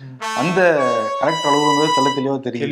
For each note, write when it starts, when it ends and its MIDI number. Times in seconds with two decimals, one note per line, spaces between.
0.22 0.64 57
0.77 1.22 73
1.28 2.27 83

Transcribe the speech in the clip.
அந்த கரெக்ட் அளவு வந்து தெள்ள தெளிவா தெரியுது.